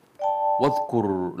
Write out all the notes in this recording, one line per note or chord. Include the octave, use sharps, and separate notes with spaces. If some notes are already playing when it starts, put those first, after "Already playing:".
D5 G5 A5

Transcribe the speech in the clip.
Wadhkur